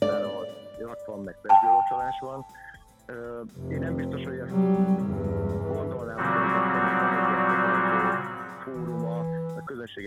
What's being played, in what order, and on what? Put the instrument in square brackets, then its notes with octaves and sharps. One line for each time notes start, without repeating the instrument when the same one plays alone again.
[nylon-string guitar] D5
[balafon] G5 A5
[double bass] F1 C3
F#3 G3
G1 E2
E3
[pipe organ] A#2 C#3 F#3 G3 C4 F#4
[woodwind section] E3